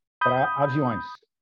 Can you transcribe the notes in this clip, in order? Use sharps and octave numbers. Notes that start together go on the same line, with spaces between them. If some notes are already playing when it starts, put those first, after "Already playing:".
B5 D#6 G6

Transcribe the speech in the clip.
para aviões.